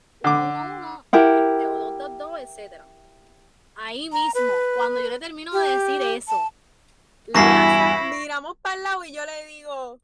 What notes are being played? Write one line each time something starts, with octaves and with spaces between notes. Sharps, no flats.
D3 D6
E4 G4 A#4 F#5
A#5
B4
G4
A5
E2 G2 E4 F#4 G#5 C#6 A#6 C7